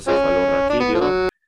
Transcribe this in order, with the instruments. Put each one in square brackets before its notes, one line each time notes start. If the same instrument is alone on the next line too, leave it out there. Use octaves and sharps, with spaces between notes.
[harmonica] F3 G#3 C#4
D4
B3
F3
D3 F#3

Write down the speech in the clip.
cefalorraquídeo,